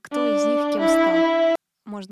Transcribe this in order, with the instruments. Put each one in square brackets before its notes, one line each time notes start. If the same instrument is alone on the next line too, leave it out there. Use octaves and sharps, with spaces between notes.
[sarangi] D4
E4
E4